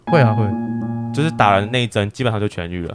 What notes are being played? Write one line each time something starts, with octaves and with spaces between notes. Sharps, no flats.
A#2 G#5
A#2
A#2
A#2
A#2
A#2